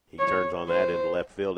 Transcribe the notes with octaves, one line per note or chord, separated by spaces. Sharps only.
C#5
C5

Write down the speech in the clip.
He turns on that into left field.